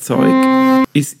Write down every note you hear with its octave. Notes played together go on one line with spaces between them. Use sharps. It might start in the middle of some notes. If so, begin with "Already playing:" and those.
C4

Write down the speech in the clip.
Zeug ist